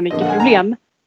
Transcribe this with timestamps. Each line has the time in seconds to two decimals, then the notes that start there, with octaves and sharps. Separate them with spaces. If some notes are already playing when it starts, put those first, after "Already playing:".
0.10 D3 F3 A#3 D#5
0.21 F#5
0.30 G#5
0.40 A#5